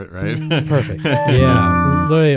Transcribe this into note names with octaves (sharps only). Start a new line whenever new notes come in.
D#3
D5 A5
F2 F3 C4 D4 D6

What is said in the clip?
it, right? perfect, yeah, literally